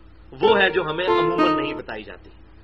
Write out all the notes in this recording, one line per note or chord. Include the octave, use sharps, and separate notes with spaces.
A4
A#4
F4 A4
D#4